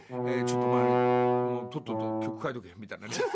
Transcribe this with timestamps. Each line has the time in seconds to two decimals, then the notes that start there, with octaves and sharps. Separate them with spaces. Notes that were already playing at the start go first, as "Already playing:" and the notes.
0.11 B2
1.87 A2